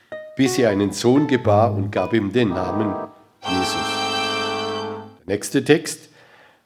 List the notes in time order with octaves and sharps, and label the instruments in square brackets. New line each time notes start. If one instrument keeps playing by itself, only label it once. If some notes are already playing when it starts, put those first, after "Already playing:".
[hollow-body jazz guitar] D#5
F#4
B4
A4
G#2
B4
[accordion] D#3 A3 B3 D#4 E4 G4
[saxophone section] G#2 A3 [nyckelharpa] C4 D6 [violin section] G5 E6 [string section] G6